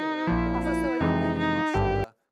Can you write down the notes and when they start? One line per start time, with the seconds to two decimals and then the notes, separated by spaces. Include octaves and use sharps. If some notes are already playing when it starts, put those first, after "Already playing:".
Already playing: D#4
0.27 A#1 A#2 F3 E4
0.64 E4
1.00 F2 C3 E3 G#3 D#4
1.38 D#4
1.74 G#1 G2 D3 G4